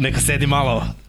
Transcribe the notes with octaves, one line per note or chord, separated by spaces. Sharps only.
A1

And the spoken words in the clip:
Neka sedi malo.